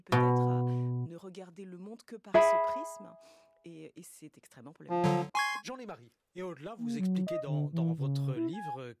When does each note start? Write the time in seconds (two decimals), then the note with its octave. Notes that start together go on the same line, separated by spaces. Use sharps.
0.12 B2
2.34 G#4 E5 B5
4.90 F3
5.04 D3 F#3
5.35 G#5 C6 C#6 G#6
6.78 A#3
6.99 F#3
7.27 D#5
7.47 D3
7.73 E3
7.98 C#3
8.36 E4
8.53 G#5